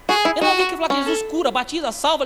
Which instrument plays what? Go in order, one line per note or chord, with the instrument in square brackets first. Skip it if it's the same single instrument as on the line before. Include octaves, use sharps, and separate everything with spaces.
[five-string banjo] F#4 [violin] G#4
[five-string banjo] E4
[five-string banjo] D#4 [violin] F#4
[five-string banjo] C#4
[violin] A4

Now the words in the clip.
Eu não vim aqui falar que Jesus cura, batiza, salva.